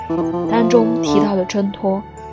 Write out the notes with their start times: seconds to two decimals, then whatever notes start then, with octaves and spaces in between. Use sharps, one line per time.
0.09 E3
0.17 F3
0.22 E3
0.33 F3
0.45 E3
0.58 F3
0.81 E3
1.06 D3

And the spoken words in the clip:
当中提到的挣脱。